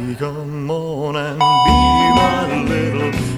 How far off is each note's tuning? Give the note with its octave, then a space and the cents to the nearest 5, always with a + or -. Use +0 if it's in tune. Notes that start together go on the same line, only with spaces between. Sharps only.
F#5 +0 B5 +0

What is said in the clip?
come on and be my little